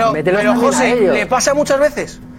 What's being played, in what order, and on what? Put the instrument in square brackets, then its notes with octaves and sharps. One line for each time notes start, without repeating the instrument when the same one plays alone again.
[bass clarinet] B3